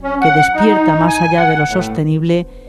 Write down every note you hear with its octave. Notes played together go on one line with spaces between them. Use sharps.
C#4
F#5
D#4
G#5
F#5
A2